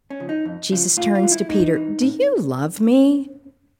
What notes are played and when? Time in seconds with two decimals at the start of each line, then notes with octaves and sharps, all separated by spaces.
0.10 C#4
0.20 C#3 F3
0.29 D#4
0.45 F2
0.72 C#3 F3
0.97 A2 F4
1.15 F4
1.23 E3
1.31 E4
1.49 A2 D#4
1.75 E3
2.01 A2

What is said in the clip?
Jesus turns to Peter, Do you love me?